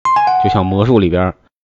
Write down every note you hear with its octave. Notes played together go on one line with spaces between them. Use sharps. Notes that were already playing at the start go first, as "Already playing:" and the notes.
C6
G#5
F#5